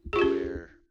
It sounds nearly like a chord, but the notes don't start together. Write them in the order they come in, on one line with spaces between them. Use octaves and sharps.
G#4 F4 G4 C#4